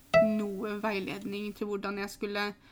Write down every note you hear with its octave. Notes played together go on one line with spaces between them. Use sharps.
E5